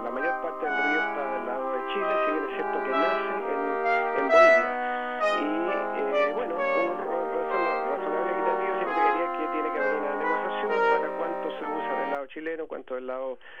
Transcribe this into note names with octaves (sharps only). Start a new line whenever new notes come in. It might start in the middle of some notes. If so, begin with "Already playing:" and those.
Already playing: C4 D#4 G4
G5
G#3 C#4 E4 G4 F#5
C4 E4 G4
D#5
G#3 C#4 E4 G4
E5
A#3 D#4 G4
F5
B3 D#4 F#4 E5
G#3 C4 E4 D#5
D5
G3 A#3 D4 D5
C#5
A#3 D#4 G4
C5
G3 A#3 D#4 F#4
A#4
C4 F4 G#4
G#3 C4 D#4 F#4 C5
B4
G3 C4 D#4 A#4
G3 A#3 D#4 G4 A4